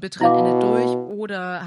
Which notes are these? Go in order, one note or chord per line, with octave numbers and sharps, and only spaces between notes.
B2 E4 F5 D6